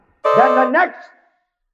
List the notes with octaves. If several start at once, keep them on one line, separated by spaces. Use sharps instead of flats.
A4 C5 D5 D#5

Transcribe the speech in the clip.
Then the next